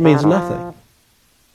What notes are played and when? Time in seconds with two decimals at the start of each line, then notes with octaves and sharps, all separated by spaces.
0.05 C#3
0.14 D3
0.24 G#2
0.33 F3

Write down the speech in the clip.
means nothing.